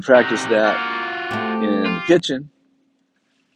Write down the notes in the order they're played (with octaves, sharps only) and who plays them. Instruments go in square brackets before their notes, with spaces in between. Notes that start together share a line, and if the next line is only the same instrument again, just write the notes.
[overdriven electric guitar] C3 D#4 [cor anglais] F#4
[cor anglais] A#3 [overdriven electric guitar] F4 F#4
[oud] A3 C4 [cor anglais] G4
[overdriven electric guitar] F4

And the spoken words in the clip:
practice that in the kitchen,